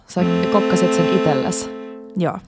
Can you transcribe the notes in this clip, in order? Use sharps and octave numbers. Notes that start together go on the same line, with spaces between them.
A3 C4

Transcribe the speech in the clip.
Sä mm. kokkasit sen itelles. Joo.